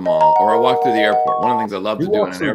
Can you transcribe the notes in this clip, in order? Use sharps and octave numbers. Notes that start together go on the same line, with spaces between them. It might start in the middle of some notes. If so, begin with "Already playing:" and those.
D#5
A#5
F#5
A#4
F#5
F#5
D#5
F#5
C#6
A5